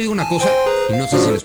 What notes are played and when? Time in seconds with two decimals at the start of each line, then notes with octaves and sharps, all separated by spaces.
0.20 G#5 A5
0.40 C5 G5 G#5 C6
0.66 G#4 B4 A#5
0.93 F5
1.12 C#3 F3 D4 F#4
1.26 A4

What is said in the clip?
digo una cosa, y no sé si les